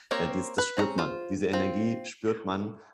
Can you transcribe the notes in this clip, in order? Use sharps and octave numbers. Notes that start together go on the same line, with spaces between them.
A#3 C4 G4 A#4 C#5
B4
C4 C#4 D#5 A#5
F4 C5
C4 F4